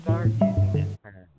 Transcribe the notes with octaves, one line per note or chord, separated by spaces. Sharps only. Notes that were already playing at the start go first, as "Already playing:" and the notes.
A2
A2
G3 E5
G2
D3